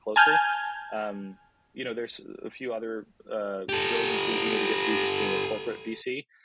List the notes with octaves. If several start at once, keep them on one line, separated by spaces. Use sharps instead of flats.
G#5 A5 F6 G6
G4 A4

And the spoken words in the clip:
closely. Um, you know, there's a few other uh, diligence things we need to get through just being a corporate VC,